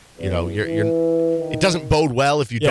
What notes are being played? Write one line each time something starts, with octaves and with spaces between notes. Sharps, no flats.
E2
E3
D#3